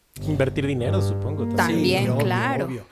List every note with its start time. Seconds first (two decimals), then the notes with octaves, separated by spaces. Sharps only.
0.18 G1
0.81 G2
1.36 A#3
1.94 A#2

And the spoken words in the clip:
Invertir dinero, supongo. También. También, claro.